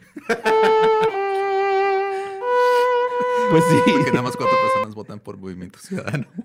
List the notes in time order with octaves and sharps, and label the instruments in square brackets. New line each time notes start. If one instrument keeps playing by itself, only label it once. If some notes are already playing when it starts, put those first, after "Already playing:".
[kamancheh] A4
G4
B4
B4
C5